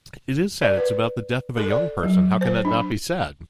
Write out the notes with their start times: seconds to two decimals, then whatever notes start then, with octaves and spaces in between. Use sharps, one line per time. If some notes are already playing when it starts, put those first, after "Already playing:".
0.62 D5
0.77 B4
1.57 A4
1.70 D5
2.03 F#3
2.41 C5
2.65 D4